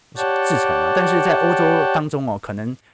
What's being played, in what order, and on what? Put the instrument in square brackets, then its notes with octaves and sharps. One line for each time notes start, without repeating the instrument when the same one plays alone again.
[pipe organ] G4 C#5 D5 F#5 G5 A5